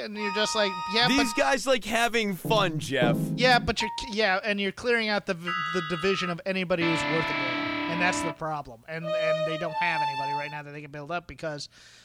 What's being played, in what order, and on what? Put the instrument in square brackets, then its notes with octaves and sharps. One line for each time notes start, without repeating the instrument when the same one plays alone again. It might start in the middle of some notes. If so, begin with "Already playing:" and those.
[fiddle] A#5 D#6
[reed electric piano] D3 E3
D#3 E3 F#3 G#3 A3 C4
A#5
[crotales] D#6 E6 F#6 G#6 B6 F7
[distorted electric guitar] D4 E4
[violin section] D#5
A5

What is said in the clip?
And you're just like, yeah, These but guys like having fun, Jeff. yeah, but you're yeah, and you're clearing out the the division of anybody who's worth a damn, and that's the problem. And and they don't have anybody right now that they can build up because,